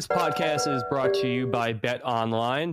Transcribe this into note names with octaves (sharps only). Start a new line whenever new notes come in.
B4 D5 F#5
D5 F#5
B4
E5
G4 D5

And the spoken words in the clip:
This podcast is brought to you by Bet Online.